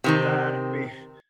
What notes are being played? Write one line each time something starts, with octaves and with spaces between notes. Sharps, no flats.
C3 D#3 C4